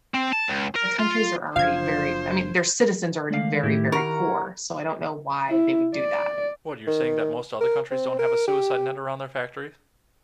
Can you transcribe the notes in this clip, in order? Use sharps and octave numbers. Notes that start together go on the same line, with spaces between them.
C4
A5
C#2
A#4
F4
F#1 C3 F3 D4 C5 F5 G#6
D#3 G#3 A3 D5 F5
A2 A3 E4 G4
A#4 F#5 A#5 C#6
E4
D5
D#3
A#4
C4
A#4
G4